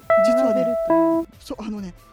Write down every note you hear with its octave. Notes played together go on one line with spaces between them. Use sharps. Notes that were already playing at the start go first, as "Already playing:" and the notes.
E5
E4